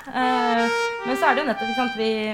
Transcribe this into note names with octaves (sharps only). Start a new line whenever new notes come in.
A4
A#4
G4
G5